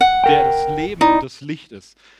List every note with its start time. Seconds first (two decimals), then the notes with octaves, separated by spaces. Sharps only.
0.01 F#5
0.24 A#4 G5
1.01 D#4 E4 D5